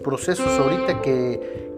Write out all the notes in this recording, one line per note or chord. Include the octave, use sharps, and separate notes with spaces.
C4